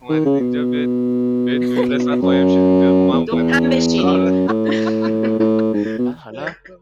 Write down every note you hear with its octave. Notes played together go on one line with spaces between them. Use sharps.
D#3
C#3
B2
F#2
E2
E2
F#2
A2
A2
G#2
A2
B2